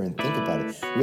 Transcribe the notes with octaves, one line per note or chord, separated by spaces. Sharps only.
A3 E4 B4 D5
B3 F#4 C#5